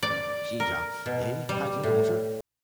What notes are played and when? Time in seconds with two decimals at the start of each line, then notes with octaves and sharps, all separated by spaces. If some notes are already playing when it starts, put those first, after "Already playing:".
0.03 D5
0.60 A#4
1.06 B2
1.49 G3
1.83 A2